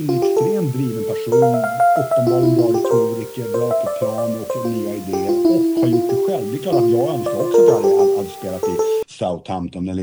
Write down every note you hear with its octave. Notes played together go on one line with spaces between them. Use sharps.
F4
G4
A4
A#4
F5
E5
F5
F5
E5
E5
F4
E4
F4
G4
C5
A#4
C5
E5
D5
C5
D5
C5
F4
G4
F4
E4
E4
F4
G4
F4
D5
C5
A#4
A4
G4
G4
A4
A4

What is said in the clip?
en extremt driven person, uppenbarligen bra retoriker, bra på plan och nya idéer och har gjort det själv. Det är klart att jag önskar också att jag hade, hade spelat i Southampton eller